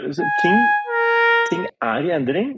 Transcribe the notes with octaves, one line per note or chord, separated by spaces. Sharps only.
G#5
A#4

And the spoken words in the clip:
så ting, ting, er i endring.